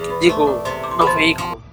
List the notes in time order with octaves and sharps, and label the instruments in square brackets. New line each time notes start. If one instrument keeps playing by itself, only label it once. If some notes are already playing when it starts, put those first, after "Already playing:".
Already playing: [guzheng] E2
[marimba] B4 B5
[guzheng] A3 [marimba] C5 C6
[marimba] D5 D6
[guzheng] C3 [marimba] C5 C6
[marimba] D6
C6
[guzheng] F3 [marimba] B5
[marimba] C5 C6
[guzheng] F3